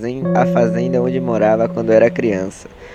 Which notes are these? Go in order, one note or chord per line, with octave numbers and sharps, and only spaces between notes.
F3 C#5